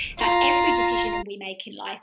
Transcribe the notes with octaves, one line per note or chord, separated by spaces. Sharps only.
F4 A#5